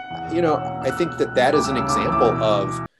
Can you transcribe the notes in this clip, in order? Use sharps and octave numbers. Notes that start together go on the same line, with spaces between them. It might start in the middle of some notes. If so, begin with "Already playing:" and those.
Already playing: F#5
E2
B2
C#4 E6
A#3
C#2 E6
F#6
B2 E6
C#2
G3
D2 D6
E6
C#3
E6
D2 D6
E6
E3
D6
B2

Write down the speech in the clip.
you know, I think that that is an example of